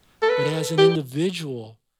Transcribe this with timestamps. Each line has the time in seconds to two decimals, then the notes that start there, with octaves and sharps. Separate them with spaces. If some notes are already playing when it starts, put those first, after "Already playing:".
0.22 A4
0.29 B4
0.78 G4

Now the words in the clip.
But as an individual,